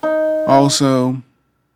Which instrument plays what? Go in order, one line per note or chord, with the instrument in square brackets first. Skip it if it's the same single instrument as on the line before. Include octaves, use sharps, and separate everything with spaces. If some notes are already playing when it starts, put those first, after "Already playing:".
[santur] D#4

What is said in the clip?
also